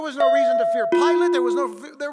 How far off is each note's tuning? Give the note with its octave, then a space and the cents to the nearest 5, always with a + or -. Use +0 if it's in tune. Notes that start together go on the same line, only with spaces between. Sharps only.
E5 +30
F4 +10